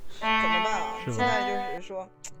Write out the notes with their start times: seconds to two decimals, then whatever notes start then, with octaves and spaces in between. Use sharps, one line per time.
0.23 A3
1.19 B3